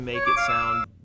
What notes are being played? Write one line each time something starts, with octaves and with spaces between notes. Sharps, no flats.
C#5
D6
F5
E6